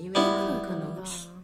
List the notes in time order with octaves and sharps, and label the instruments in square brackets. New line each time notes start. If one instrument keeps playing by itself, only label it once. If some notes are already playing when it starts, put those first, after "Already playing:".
[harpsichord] G3 B3 E4